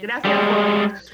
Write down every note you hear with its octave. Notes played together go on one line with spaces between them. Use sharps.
G3 G#3